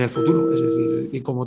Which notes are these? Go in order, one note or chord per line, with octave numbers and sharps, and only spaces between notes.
E4 A#4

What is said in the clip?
el futuro. Es decir, y como